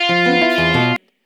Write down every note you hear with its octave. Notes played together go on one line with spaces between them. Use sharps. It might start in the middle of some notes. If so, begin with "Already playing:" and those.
Already playing: F4
F3
B3
E4
E2
B2